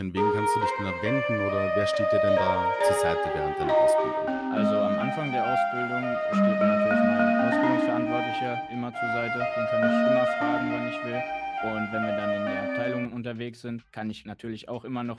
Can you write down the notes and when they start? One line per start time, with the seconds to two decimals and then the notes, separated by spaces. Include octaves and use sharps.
0.17 G#4 A#4
0.61 C5
1.06 D5
1.49 D#5
1.93 D5 D#5
2.28 D5
2.37 A#4 C5
2.81 G#4 D5
3.24 G4
3.69 D#4 D#5
3.98 G4
4.28 C4
4.57 G#3 D#5
5.00 G5
5.44 F5
5.73 F5
6.03 D#5
6.33 G3
6.61 G#3
6.91 A#3
7.19 A#3
7.39 C4
7.52 D4
7.63 D#4
8.08 G5
8.95 F5
9.39 D#5
9.83 A#3 D#5
10.27 F5
10.41 D4
10.70 D#5
11.14 G5
11.58 F5
12.02 D#5
12.47 C4 D5